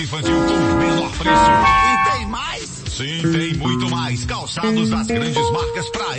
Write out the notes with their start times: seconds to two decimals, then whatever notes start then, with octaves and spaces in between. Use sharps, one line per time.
0.22 G#2 F3 G3 B3 C#4 E4
1.25 E3 G3 A3 A#3 D#4
1.62 G5 A5 C#6
3.24 E3
3.65 B2
4.63 A3
5.09 A#3
5.36 A#4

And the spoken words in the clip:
e infantil com menor preço. E tem mais? Sim, tem muito mais. Calçados das grandes marcas para